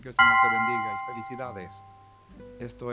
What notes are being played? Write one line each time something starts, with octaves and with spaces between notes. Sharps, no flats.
G5 C6 F6 B6 C7 F#7